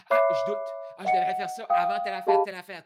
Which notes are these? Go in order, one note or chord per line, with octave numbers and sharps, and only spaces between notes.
C#5 E5 B5 D6 F#6 C7
D#5 F#5 C#7
F5 G5 D#6
G4 G#4 D#5 F5 A5 B5